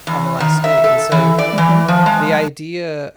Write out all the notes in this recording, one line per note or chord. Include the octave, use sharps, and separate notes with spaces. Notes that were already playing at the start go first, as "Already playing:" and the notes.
E2
D#3
E5
A4
E3
D5
E3
F3
G#3